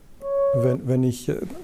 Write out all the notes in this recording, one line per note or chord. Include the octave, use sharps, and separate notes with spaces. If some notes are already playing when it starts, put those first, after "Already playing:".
C#5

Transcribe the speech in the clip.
Wenn, wenn ich äh,